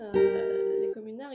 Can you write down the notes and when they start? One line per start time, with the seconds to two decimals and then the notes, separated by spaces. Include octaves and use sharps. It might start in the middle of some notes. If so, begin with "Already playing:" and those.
0.14 G4 A#4